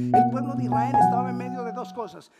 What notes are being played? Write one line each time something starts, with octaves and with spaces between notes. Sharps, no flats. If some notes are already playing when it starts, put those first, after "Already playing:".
Already playing: B2
A#3 F#5
B2
G#5
G#5
F#3 F#5